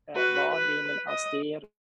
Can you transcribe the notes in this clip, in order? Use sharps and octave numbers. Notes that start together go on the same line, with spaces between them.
F#4 B4
B4
D#5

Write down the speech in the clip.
äh, wahrnehmen, aus der,